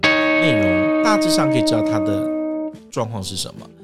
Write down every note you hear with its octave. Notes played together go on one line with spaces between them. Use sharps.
D#4 C#5